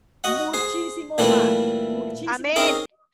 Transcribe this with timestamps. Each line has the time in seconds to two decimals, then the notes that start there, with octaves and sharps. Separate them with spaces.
0.24 F#4 D#5 F#5
0.54 G#4 C5
1.18 A#2 E3 G3 A3 D4 E4
2.56 C4 C#4 D#4 G#4 A#4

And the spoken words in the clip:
muchísimo más, muchísimo. Amén